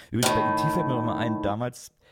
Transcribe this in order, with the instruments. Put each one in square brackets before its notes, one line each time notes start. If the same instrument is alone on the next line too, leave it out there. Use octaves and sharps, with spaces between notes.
[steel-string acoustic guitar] A2 D#3